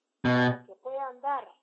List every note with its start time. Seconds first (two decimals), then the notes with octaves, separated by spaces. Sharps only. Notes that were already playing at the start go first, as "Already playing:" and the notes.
0.25 B2